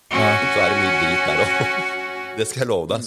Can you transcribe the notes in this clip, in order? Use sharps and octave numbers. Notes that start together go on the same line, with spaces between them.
C#4 F#4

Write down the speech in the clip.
Ja. så er det mye drit der òg. det skal jeg love deg.